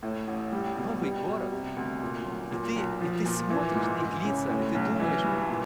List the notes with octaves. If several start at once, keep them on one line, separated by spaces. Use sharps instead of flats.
A2
A1
G3
B2
G3
B2
C3
D2
A#2
B1
A#2
B1
F3
A#2
E3
G#2
E3
C#3
A2
B1
E3
G2
A#2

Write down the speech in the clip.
Новый город. И ты, и ты смотришь на их лица, и ты думаешь,